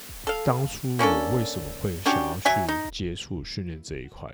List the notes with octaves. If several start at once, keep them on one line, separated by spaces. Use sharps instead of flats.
A4 F5
A#3 C#4 D4 A4
C#4 D4 F#4 G4
F#3 E5 G#5
D#4